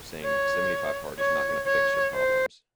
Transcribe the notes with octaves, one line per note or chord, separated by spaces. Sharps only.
C#5
C#5
C#5
C5